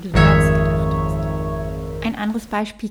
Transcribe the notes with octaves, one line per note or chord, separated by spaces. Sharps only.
G#1 F2 D#3 F3 C#5 E5